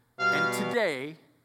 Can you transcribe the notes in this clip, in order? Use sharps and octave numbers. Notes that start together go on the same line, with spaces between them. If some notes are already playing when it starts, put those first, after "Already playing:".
B2 G3 F5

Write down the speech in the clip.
and today,